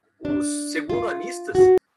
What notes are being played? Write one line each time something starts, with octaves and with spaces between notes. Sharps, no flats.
D4
F4
F#4